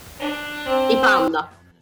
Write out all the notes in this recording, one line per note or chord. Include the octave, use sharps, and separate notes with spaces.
D4
C4